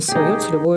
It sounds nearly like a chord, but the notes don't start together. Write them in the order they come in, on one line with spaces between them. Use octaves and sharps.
G4 G#4 D#4